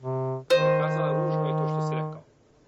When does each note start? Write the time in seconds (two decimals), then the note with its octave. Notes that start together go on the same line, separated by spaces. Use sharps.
0.02 C3
0.50 D#3 C5 D#5